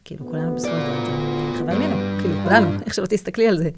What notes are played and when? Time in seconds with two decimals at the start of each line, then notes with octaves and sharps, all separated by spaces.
0.20 D2 B3
0.65 F4 D5
1.71 G2
2.45 E4 F4